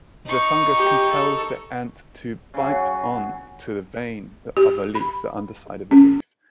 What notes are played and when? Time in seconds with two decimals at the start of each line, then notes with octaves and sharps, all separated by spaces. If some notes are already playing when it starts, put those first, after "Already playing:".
0.26 D#4 C#6
0.76 G4
1.12 A4
2.54 C#3 F#3
2.70 F#4
4.57 G4
4.95 B5
5.91 C#4